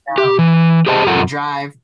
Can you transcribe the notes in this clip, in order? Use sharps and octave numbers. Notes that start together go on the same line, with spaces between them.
G4
E3
G4 G#4 C5 D#5 A5
F#2 F4 A4 A#4 F#5 A#5